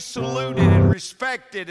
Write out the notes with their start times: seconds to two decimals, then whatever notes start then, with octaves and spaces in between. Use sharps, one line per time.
0.16 C3
0.56 E2 G2 C3